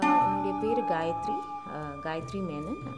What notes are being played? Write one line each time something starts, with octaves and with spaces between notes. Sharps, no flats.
D4 G#5